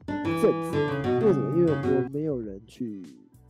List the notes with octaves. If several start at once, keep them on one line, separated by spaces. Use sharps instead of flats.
D4
E3
D3
C#3
B2
C#3
C#3
B2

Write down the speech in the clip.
一阵子。为什么？嗯因为我没有人去